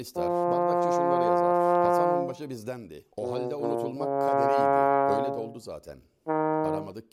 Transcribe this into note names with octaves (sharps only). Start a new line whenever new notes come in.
F3
B2
A#2
C#3
D#3